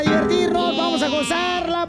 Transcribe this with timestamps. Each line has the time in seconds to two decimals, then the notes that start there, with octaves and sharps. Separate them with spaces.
0.06 G#3 A3 B3 C4 G4 G#4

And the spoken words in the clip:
divertirnos, vamos a gozarla